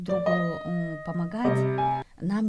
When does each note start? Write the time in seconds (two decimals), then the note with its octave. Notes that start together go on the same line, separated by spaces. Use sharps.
0.09 D5
0.26 D#5
1.44 C3 G3 D#5
1.78 G#5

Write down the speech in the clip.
другу э, помогать, нам